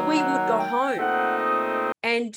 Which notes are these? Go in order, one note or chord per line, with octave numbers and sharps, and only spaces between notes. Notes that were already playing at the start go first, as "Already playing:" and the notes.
Already playing: D#3 F#3 A#3
F#5
G5
A#2 A3 C4 D#4 F#5
D#5